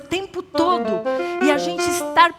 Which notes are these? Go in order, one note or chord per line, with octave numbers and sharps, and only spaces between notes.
D4
A#3
A3
C4
F4
F#4
F3
F4
D4